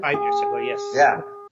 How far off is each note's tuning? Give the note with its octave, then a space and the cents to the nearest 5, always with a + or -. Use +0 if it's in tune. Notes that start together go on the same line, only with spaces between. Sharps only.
G#4 -35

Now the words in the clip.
five years ago. Yes. Yeah.